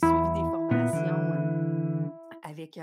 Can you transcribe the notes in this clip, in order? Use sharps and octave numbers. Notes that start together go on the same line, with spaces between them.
E2 E4
A#2 B3
D3 E3